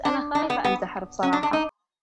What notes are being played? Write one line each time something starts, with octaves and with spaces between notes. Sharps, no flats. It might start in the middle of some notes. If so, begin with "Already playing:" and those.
D4
D4
B3
B3
C#4
D4
D4
D#4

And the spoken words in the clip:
أنا خايفة أنتحر بصراحة